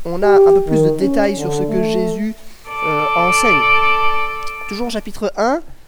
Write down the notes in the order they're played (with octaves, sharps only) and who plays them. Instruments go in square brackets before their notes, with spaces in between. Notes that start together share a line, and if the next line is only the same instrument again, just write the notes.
[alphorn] G4
D#3
C#4
D3
A3
[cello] A4 D5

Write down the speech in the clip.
On a un peu plus de détails sur ce que Jésus euh, enseigne. Toujours chapitre 1,